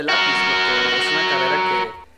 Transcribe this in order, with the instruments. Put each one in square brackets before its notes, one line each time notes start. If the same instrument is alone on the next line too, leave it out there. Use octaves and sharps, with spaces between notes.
[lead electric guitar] F#4 A#4